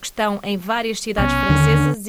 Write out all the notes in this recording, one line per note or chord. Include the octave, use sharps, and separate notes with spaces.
B1 C3 B3 C#4
D#2 D3 D#3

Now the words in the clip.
que estão em várias cidades francesas